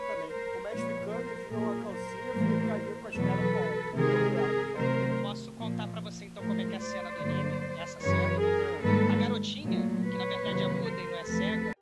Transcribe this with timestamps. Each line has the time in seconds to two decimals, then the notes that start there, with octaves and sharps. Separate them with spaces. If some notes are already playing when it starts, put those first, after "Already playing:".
Already playing: B4 C#5
0.31 A#4 C5
0.71 A#2 F3 G#3 B4 C#5
1.12 A#4 C5
1.53 A#2 F#3 A#3 G#4 A#4
1.93 A#4 C5
2.34 A2 E3 G3 A#3
3.15 E2 B2 F#3 A4 B4
3.96 C3 D#3 G#3 G#4 A#4
4.37 G#4 A#4
4.77 C3 D#3 F#3 A3 A#4 C5
5.58 A#2 F3 A#3
6.39 A2 F3 G#3 A#4 C5
6.80 C5 D5
7.20 G2 D3 F#3 A#3
8.01 F#2 C#3 E3 B4 C#5
8.42 G#4 A#4
8.82 G#2 D#3 G3 A#3 A4 B4
9.63 A#2 F#3 A3
10.04 B4 C#5
10.45 F2 C3 D#3 F#3 A#3
10.85 A#4 C5
11.25 E2 C3 F3 A3 A4 B4